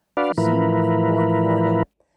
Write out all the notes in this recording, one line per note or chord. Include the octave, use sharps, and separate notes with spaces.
D4 F#4 B4 D5 F5
A2 E3 F3 E4 A#4 B4